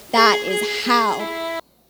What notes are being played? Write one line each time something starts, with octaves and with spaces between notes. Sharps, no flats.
G#4
G#4
G#4
E4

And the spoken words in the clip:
That is how.